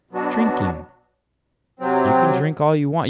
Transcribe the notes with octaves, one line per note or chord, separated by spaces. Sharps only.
B2 F#3 B3 D4 F#4
C3 F#3 C4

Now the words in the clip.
drinking. You can drink all you want.